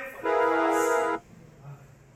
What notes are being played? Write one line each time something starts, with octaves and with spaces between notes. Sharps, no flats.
E4 G#4 A#4 B4 F5